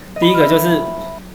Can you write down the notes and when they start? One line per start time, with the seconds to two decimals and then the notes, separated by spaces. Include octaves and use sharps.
0.16 D#5
0.22 B5
0.28 D#6
0.34 F6
0.40 E5